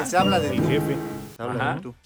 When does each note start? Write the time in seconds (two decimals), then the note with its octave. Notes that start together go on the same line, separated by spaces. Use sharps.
0.18 F1 G2 B4 D5 F7
0.57 C#2 A2 D#3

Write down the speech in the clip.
Que se habla de el tú. jefe. Se habla tú.